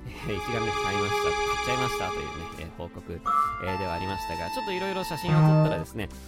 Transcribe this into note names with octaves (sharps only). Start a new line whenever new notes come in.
G#4 D6
F5 D6 E6
A5 A#5
D#3 D#6